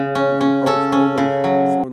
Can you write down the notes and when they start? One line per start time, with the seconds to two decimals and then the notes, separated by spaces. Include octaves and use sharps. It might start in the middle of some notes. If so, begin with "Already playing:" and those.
Already playing: C#3
0.15 C#4
0.41 C#4
0.66 C#4 A4
0.92 C#4
1.18 C#3
1.44 F#3